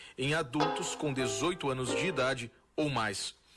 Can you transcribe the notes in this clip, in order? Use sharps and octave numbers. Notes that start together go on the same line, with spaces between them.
C4 G#4 B4
G4 E5
C4 D4 A#4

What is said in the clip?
em adultos com 18 anos de idade ou mais.